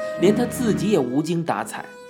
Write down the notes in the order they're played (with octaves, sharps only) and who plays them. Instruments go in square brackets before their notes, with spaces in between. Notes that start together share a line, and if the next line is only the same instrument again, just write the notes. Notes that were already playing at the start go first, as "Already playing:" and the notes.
Already playing: [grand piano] D#5
[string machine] D#2 D#3 F#3 A3 D4